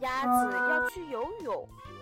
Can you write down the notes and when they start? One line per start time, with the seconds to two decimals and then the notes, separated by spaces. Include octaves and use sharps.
0.21 B3
0.40 B4